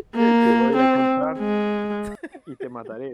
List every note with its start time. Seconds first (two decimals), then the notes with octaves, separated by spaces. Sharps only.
0.16 A#3
0.77 C4
1.39 G#3